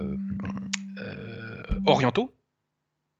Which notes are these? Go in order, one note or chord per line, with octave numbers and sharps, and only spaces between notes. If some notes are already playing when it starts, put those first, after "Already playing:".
Already playing: G3
G3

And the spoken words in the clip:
orientaux,